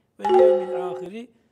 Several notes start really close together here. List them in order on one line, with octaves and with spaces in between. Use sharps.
G#5 F#4 G5 C5